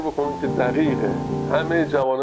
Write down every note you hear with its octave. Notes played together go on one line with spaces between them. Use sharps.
F2 A5
D3 G3 A#3
F2
D3 G3 A#3
F2
D3 G3 A#3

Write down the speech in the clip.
بکنه که دقیقه همه جوانه